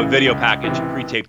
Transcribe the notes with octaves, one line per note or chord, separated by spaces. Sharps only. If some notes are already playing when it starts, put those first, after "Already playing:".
Already playing: C#2 C#3 E3
C#2
C3 E3